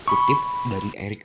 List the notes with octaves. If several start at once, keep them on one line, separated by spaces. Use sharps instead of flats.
B5 C#6